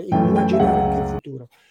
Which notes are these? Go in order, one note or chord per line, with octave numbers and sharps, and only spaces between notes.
F#2 E3 A3 G5
G5
E5
C#2 C#3 F#3 F#5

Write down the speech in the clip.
immaginare anche il futuro,